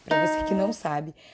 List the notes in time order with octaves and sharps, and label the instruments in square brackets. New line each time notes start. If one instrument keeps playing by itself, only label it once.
[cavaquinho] D#4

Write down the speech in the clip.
Para você que não sabe,